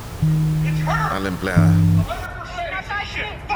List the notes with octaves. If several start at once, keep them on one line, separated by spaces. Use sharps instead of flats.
D#3
G2 E3 D4